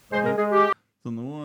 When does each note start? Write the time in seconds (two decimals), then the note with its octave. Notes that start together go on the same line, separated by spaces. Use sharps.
0.12 G#3 C5
0.25 A#4
0.38 G#3 G#4
0.51 G4